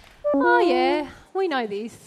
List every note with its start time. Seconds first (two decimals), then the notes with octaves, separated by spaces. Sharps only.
0.24 D5
0.34 C#4
0.43 F4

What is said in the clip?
oh yeah, we know this.